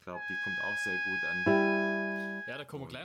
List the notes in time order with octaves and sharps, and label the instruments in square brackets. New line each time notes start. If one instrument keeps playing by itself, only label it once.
[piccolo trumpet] G#5
[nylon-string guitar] G3 E4